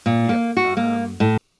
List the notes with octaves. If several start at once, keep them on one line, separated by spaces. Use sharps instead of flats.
A#2
A#3
F#4
A#3
A2